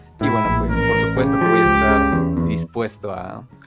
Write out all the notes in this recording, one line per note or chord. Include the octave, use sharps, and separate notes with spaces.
A2 E4
A#1
A1 A#4
A1
C#3 G4
F3
C#2
C#3
E2
E2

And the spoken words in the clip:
Y bueno, pues por supuesto que voy a estar dispuesto a,